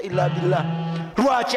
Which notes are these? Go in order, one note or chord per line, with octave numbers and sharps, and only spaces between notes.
D3
E3
D3
E3